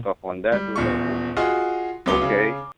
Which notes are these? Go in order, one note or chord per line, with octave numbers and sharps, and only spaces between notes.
G3
D#1 E2 F4 C#6
F4 F#4 G#4 D#5
C#2 F#3 B3 D6 G7
C#3